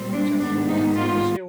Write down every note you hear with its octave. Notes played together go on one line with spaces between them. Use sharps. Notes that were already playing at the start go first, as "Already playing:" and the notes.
Already playing: A#2 G3 C4
D4
G#2 D#3 G3 B3 D4
D#4
F4